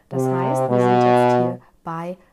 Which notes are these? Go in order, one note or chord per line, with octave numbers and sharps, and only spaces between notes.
C3
B2